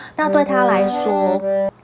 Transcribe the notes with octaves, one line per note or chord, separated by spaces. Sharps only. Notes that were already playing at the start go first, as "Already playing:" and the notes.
G3
G3
B3
D4
G3
G3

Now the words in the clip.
那对他来说，